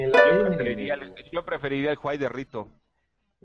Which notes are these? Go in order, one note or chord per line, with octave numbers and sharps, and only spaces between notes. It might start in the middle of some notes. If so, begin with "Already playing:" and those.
B4 D5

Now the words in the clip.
preferiría, el, yo preferiría el Juay de Rito.